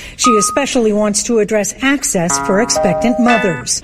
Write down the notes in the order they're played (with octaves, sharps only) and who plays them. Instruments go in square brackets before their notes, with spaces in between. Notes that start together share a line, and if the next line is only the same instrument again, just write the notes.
[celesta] D#6
[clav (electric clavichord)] C#3
[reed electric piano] D#5 G5
[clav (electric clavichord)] B3 A5